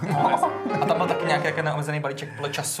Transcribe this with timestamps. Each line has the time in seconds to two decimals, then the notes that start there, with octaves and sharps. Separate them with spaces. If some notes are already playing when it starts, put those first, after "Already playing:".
0.11 G5
0.17 F3 G#3 C#4 F5
0.43 G#2 G4
0.69 F3 G#3 C#4 G#4
0.95 G#2 A#4
1.01 G#4
1.09 A#4
1.21 F3 G#3 C#4 C5
1.46 G#2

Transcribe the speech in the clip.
No, a tam byl taky nějaký jako neomezený balíček podle času.